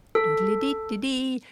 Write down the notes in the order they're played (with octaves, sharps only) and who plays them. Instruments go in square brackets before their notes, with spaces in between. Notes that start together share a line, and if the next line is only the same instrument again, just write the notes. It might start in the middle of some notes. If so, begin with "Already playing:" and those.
[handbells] A4